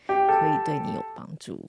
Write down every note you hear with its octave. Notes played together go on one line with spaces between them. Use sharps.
G4
A4